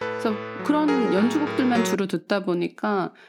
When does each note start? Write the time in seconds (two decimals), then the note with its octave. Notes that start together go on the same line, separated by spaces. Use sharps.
0.01 A2 A4 B4
0.30 A2
0.59 F#3
0.88 F#3 G#4 A#4
1.17 A2
1.47 A2
1.75 F#3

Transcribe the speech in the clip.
그래서 그런 연주곡들만 주로 듣다 보니까